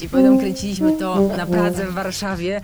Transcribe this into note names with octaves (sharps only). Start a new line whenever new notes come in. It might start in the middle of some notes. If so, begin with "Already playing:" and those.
C4
D#4
G3
F3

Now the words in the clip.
I pamiętam, kręciliśmy to na Pradze w Warszawie.